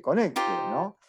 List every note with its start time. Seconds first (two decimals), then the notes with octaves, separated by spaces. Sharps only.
0.36 D#4 F4 G4 C5